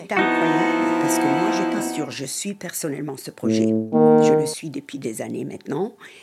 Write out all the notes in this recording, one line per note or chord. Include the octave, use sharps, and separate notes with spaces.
F3 B3 C4 D#4 E4 F#4
A2
D#3 A#3